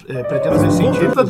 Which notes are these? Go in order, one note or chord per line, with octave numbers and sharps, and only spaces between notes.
D#5
D5
C#5
C5
G#1 G2 D3 F3 B4
C5
D3 F3 B4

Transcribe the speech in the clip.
é, Mas pretensamente vamos tentar científicas.